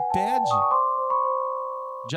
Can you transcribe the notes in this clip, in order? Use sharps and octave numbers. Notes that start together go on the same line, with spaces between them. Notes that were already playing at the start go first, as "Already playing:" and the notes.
Already playing: B4 F#5 G#5
G5 A5
B4
G5 A5
D5
C#6 D#6
C#6
C5 C6 D6
C5
B5 C#6
C5